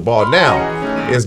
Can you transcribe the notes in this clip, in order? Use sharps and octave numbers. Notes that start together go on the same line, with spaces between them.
B5 C6 F6
A5 C6
C#4 F#4 D#5 F#5 G5 A#5
E3 G#4 C#7
E3 A3 C#4 D#4
G#1 A#2 D#7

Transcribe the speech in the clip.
ball. Now, is